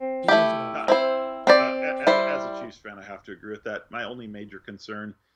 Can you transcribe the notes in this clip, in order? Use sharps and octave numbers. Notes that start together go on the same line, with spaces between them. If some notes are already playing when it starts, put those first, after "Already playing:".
Already playing: C4
A3 E4 G4
C4 E4 C5
C4 G4 D5
G3 E4 C5